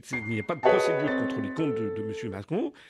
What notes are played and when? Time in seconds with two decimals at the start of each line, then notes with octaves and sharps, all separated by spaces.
0.13 C7
0.63 G#4 B4 C#5 D#5 F#5 A5
1.05 C4 A6
1.58 A4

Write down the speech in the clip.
n'y a pas de procédure contre les comptes de, de, M. Macron,